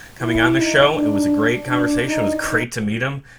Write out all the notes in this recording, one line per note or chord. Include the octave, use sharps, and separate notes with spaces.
E4
D#4
D4
D4
D#4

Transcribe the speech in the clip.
coming on the show. It was a great conversation. It was great to meet him.